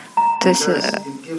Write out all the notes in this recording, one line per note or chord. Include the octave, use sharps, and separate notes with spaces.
A#5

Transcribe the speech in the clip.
то есть э,